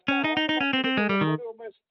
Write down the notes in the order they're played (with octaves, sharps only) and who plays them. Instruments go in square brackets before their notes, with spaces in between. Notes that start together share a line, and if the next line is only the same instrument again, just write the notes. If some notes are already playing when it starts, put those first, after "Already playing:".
[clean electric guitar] C#4
D#4
D#4
D#4
C#4
C4
C4
G#3
G3
D#3